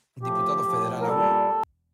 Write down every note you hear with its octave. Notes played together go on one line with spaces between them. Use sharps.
A2 F3 G4
A2 F3
A#4
A#2 G3 A4